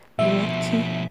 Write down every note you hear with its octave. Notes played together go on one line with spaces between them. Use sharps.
B2 F3 E5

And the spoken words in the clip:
no aqui